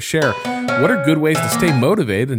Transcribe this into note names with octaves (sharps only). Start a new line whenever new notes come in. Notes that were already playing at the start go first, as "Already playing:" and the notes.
B4
B3
C#4
E3
A#3
G#5